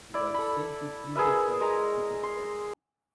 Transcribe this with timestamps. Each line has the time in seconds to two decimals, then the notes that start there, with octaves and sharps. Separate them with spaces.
0.14 E4 D5
0.34 A4 B5
1.15 G#4 A#4 B4 E5
1.60 G#3 A#5
2.23 C6